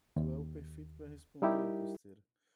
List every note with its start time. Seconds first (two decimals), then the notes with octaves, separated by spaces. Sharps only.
0.16 D#2
1.42 G3 D#4 E4 G4 A#4